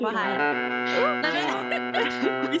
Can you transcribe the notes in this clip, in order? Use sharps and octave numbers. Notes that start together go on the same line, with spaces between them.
C3
D3
B2
B2
E3
D3
C3
B2
B2
C3